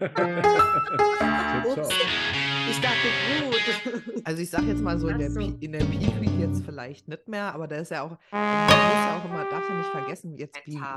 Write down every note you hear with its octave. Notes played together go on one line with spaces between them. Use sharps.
F3
G#4
E6
G#4
D2
F#3
E2 G#3
C#3
C3 C#4
G#3
A#1 D4
D1 G2 D#3 C#4
G#2 F#3 A#3
F#2 C3 F#3 D4
G#3
C#5 D#5
G4